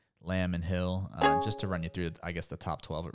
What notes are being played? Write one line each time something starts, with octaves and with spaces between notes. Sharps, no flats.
C#4 G#4 C#5